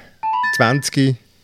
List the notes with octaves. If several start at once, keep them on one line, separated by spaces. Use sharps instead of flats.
A5
B5
A6